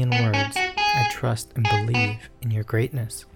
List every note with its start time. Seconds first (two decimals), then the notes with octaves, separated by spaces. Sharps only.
0.12 B3
0.34 C#4
0.56 F#4
0.78 G#4
1.65 G#4
1.94 B3